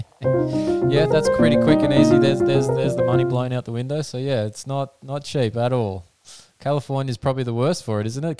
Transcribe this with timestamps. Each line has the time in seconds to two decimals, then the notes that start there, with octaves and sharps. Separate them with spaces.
0.24 C3 C5
0.33 F4
0.38 D#4
0.53 G3 D#4
0.67 F4
0.82 C3 F4
0.96 G#4
1.10 G3 A#4
1.25 C5
1.39 A#2 D5
1.54 C5
1.68 G3 D#4
1.82 D4
1.96 A#2 D#4
2.11 F4
2.25 G3 F4
2.40 F4
2.54 C3 G#4
2.69 A#4
2.83 F3 D5
2.98 C5
3.11 C3 F4